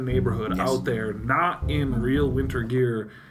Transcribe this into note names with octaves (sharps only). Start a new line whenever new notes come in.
A1 G2 F#3
B1 F#3 C#4
D2 G#2 C3 E3
G1 A3
D1 C#2 F#2 E3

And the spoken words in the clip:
neighborhood Yes. out there, not in real winter gear.